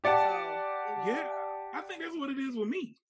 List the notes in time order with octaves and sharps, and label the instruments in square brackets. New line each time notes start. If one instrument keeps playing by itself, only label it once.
[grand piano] G4 D5 F#5 A5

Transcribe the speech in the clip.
So it was. Yeah, I think that's what it is with me.